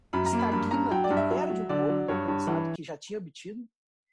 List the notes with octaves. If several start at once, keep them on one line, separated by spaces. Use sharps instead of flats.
F#2 B5
A#5
A#3
B5
G2 B5
G2 A#5
F#3 G5
D5
G2
E5
F#3
F#3
D3 D5
F#3
G2 C#5
G2
E3